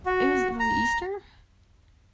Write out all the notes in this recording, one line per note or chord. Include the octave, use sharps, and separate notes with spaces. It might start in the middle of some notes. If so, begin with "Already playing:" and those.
F#4
A#5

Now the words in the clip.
It was. Was it Easter?